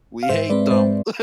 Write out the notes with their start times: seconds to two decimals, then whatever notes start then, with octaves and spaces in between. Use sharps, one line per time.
0.23 F5
0.29 G#2 C5 E5
0.50 G#3 C4 B4 D5
0.71 G#2 C5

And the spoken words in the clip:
We hate them.